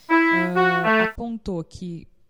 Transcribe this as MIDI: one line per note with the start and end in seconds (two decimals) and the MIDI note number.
0.10 0.43 64
0.56 0.78 66
0.84 1.03 57